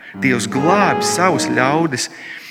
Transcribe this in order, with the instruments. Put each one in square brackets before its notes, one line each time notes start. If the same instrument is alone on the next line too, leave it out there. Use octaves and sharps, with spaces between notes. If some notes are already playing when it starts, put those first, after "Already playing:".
[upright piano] G2
[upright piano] D3 F#3 B3 D4 [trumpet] G#4
[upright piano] A2
F#3 A#3 D#4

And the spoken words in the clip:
Dievs glābi savus ļaudis